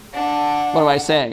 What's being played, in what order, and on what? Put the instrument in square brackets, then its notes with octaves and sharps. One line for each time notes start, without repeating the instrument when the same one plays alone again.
[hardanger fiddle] D4 [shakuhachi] F#5 [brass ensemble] A5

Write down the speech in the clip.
What am I saying?